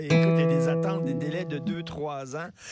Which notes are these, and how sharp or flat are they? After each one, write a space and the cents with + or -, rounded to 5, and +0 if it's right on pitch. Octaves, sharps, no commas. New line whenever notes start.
E3 +0